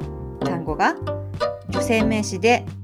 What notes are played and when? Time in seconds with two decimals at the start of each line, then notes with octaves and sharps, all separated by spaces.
0.42 C2 C#3
1.07 D4
1.41 B4 D5 D#5 F5
1.74 C4 B4 D5
2.00 C3 G3